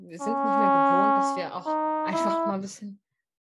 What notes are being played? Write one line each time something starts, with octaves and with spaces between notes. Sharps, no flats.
C#4
D#4
E4